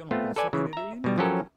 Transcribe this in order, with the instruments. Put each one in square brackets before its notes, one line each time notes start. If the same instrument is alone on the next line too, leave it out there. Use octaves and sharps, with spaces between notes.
[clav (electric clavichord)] A3 B3 C4 F4
A4 B4 D5 G#5
C#3 E3
E5 A#5
B2 G3
F3 F#3 C#4 G4 A4 A#4